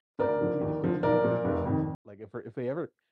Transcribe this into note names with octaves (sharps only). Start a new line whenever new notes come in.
D2 A#4 D5
D3 F3
D#2
D3 F3
B1 A#4 D5
A#2 F3
F1
F2 D#3